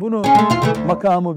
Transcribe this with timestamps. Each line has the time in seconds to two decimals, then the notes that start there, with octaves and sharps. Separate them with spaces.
0.24 C#4 G#4
0.35 G#3 A3
0.50 E2 F4 F5
0.62 C#3 E3 A3
0.75 D2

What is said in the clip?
bunu makamı